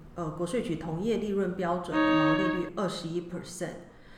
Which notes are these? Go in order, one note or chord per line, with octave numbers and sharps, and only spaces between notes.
D#4 C#5